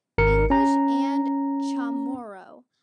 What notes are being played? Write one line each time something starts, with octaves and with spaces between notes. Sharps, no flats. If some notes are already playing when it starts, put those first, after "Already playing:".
G#1 A#4 C#7
C#4 A#5